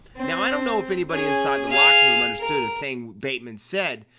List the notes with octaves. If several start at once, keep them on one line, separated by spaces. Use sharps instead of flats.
C4
C#4 G#4
G#4 F5
A#4